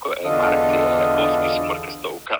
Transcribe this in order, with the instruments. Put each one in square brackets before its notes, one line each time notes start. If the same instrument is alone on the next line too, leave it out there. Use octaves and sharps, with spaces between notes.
[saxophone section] E2 D3 D4 F4 A4 D#5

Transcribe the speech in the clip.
maaragtay booskiisa mar kasta uu ka